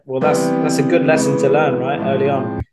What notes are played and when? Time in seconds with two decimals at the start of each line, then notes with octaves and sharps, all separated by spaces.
0.21 C3 E3 G3 B3 C4
1.08 C#3 E3 G#3 B3
1.97 A2 F3 G#3
2.25 C4